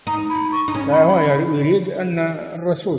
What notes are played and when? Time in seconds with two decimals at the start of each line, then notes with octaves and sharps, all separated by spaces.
0.07 D#4 A#5
0.29 B5
0.52 C#6
0.68 D#4
0.75 C#4 C#6
0.91 B5
1.09 B5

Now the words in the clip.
فهو يريد أن الرسول